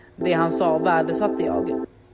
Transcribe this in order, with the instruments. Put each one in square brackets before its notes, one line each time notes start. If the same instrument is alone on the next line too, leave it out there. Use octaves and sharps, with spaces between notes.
[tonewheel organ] C4 E4 G4 A4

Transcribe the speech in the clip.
Det han sa värdesatte jag.